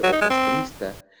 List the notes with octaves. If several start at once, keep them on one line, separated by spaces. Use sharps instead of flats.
F#3
D#4
G#3
C4